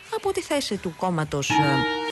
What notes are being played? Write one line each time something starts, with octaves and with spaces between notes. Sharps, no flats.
D#4 E4 A#4